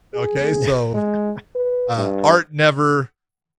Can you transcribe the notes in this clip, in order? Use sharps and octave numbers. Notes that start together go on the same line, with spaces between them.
G#4
G#3
B4
G2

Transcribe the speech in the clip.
Okay, so uh, Art never,